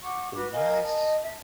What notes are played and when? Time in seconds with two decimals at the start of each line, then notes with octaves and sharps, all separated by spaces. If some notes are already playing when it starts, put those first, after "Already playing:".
0.03 F#5 C#6 D6
0.35 F#4 B4 D6
0.52 A#4 D#5 F5 G#5
0.83 D#5 A5
1.23 E5